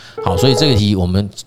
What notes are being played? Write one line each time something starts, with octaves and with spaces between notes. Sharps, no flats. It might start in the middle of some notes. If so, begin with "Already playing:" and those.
A4
B4
G#4
A4
D#5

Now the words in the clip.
好，所以这个题我们